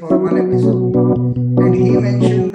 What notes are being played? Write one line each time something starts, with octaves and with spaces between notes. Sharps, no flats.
F#3 C#4 E4
F#3 B3 D4
B2
A3 C#4
F#3
B2 B3 D4
B2
B2
F#3 B3 D4
B2
B3 D4
B2
F#3 A3 C#4